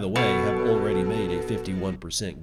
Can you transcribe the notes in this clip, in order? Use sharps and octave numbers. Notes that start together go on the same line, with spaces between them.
B2 A4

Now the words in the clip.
the way, have already made a 51%